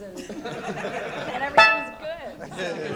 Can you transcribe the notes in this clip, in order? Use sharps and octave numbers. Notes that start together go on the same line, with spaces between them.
E5 A5